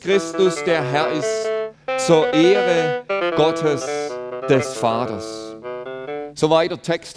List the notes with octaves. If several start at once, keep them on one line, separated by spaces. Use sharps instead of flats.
E3
E3
E3
D3
C3
B2
B2
A3
A3
C4
B3
B3
C4
B3
B3
B3
G3
F3
E3
C3
D3
B2
B2
C3
B2
D3
C3
A2
C3
A2
B2
C3
D3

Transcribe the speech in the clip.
Christus der Herr ist, zur Ehre Gottes des Vaters. Soweit der Text